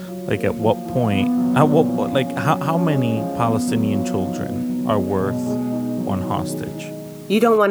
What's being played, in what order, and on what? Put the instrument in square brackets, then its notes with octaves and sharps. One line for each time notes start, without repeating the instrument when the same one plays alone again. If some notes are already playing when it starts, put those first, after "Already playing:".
Already playing: [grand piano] F#3
F4
A#3
F3
F3
B3
F#3
A#2
F3
C#4
F#3
C#4
G#3
F3
B3
F#3
F3
D#4
B3
F#3
G#3
B2
G#3
D#4
F#3
D#3
G#3
D#4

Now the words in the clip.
Like at what point at what like how how many Palestinian children are worth one hostage? You don't want